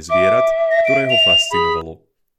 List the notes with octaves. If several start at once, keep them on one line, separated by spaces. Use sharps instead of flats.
E5 D6
A#6
D7
F7
G#4 B5